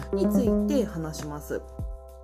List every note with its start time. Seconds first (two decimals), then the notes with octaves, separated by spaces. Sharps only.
0.13 G3
0.24 G#3
0.35 G3
0.47 G#3